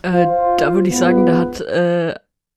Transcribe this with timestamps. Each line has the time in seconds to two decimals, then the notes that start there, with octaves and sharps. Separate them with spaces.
0.13 F4 C5
0.90 G#2 B3 F4 B4